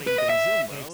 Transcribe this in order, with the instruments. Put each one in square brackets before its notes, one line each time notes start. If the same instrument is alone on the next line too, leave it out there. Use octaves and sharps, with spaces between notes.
[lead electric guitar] B4
D#5
E5